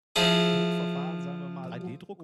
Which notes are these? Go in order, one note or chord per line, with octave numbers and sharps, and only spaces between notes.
F3 E4 G#4